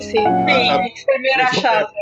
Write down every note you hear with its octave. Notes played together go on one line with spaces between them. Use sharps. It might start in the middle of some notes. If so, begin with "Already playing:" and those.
Already playing: F#2 G#3 D#4
G#5
A#2 F#3 C#4 F#5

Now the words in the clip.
sim. Sim, a- a- enfermeira achada.